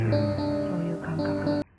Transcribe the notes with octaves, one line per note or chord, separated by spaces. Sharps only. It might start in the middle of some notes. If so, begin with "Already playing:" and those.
Already playing: C#2 D#3 G#3
C3 D4
D#3
D4
G#3
D3
G3
G1
G2 D4
D3
D4